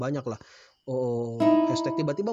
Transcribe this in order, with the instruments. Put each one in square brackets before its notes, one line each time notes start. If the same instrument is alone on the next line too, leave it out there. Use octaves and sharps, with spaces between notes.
[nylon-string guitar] D#4 E4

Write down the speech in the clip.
banyak lah oh hashtag tiba-tiba